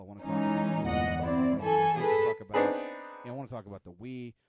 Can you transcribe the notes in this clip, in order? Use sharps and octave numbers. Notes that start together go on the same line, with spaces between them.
E3 G#3 C#4 D#4
G1 E2 G#2 D#5 F#5
C4 E4 D5
E3 A4 G#5
G#4 A4 B4
B3 C4 D4 D#4 G#4 B4